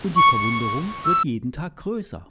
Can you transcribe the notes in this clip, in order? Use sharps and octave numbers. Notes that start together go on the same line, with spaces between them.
C#6
E6